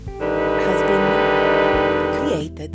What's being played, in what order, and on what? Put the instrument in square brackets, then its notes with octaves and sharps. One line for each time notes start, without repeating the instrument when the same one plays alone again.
[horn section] D3 D#3 G3 D#4 B4